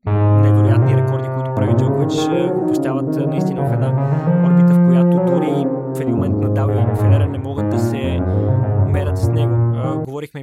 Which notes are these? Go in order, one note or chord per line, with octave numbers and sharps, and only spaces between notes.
G#2
A#2
C3
G#2
A#2
C3
C#3
D#3
D#3
F3
F#3
D#3
C#3
C3
D#3
C#3
D#3
F#3
C#3
A#2
C3
C#3
D#3
F3
F#3
F3
D#3
C#3
C3
A#2
F#2
G#2
G#2
A#2
G#2
G#2
F#2
G#2
A#2
F2
F#2
G#2
C3
G#2
F#2
F#2
F#2
A#2
A#2
D#3